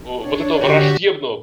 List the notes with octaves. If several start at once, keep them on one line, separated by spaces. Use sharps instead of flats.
D4 C#5
D3 F#4 G4 D5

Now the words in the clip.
вот этого враждебного,